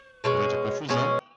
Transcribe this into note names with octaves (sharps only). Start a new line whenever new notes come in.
B2 G#3 C#4
B2 G#3 C#4